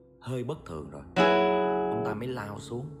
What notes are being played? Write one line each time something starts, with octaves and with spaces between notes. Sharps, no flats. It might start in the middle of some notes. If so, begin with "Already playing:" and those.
F#3 E4 G#4